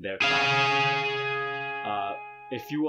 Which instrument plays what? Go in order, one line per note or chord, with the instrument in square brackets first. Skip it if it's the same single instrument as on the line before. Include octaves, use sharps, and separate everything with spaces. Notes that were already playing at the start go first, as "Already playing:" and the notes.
[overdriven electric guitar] G#4 F5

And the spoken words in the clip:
their craft. Uh, if you